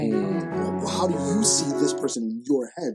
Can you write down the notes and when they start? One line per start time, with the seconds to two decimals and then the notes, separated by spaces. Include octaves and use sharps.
0.11 F#4
0.22 E3
0.32 E4
0.51 F#2 F#4
0.82 F#2
1.12 C#3 A4
1.26 G#4
1.42 C#3 F#4
1.57 E4
1.71 E4 F#4